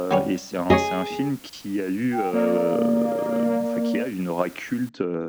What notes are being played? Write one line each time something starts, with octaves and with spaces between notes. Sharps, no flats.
F#3 G3 C#4
G#4 C#5 D#5 A#5
G5
A#3 D5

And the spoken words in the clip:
et c'est un, un, film qui a eu, enfin, qui a une aura culte